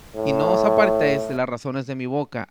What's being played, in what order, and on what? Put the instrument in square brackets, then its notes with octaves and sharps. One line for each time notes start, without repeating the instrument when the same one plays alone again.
[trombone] A2